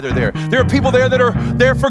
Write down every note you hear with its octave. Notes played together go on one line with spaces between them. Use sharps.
G1 C2 F2 C#3
D#3
E1 F#2 D#3
A#1 A2 F3 F#3
A2 F#3
C#2 A#2 F3 A#3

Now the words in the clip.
they're there. There are people there that are there for